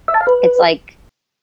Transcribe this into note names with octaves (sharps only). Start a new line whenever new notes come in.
E5
A5
F5
B4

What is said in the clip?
It's like